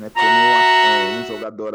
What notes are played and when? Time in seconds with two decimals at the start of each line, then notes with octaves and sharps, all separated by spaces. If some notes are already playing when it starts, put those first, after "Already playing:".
0.17 F#4 E5 F#5 A#5